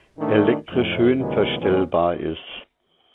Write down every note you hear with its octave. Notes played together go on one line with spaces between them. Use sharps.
A2 D#3 A3 D4
F2 A2
D#2 A#2 C#3 F#3 G#3 B3
F2 B2 E3 C4 C#4